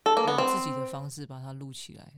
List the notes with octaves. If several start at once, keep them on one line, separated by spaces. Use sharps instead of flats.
A4
A#3
B3
C4